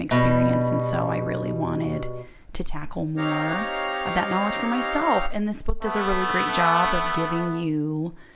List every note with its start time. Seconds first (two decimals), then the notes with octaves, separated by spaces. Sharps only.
0.11 B2 G3
3.17 C4 D#4 G4 C#5 F5 A#5
5.82 A3 B3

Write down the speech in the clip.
experience. And so I really wanted to tackle more of that knowledge for myself. And this book does a really great job of giving you